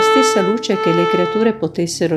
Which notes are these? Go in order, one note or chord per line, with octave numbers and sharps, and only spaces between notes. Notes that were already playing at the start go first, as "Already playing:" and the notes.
Already playing: A4
A4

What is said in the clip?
stessa luce che le creature potessero